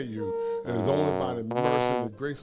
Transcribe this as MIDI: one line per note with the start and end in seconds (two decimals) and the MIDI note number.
0.18 0.60 70
0.66 1.37 42
1.51 2.04 47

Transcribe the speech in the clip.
you it's only by the mercy and the grace